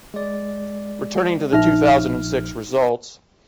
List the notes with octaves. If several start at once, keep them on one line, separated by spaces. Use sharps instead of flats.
G#3 D5
A#1 D#4 E5 F6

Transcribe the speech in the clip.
Returning to the 2006 results,